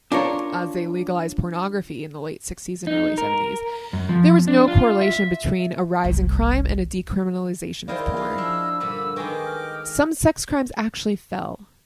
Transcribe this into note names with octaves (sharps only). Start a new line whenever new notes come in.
D4 F4 A#4 C#5
D#4
A#4
F#2
F3
D4
F4
E5
F#1 C2
D#3 G#3 E4 C5 D5 D#5 F5 G5
F4
F3 D4 E6
G2 A#2 D3 A4 B5
D#3 G#3 B4 D#5 G5 G#5 C#6 D6
F6 A#6